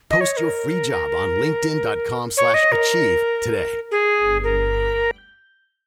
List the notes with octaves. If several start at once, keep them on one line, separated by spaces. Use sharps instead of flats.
D#5
C#5
C#5
A#4
C#5
D#5
A#4
G#4
A#4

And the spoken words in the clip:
Post your free job on linkedin.com slash achieve today.